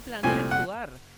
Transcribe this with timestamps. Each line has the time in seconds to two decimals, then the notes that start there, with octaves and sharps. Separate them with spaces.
0.23 C2 A#2 F3 A3 C4 G#5
0.51 F#5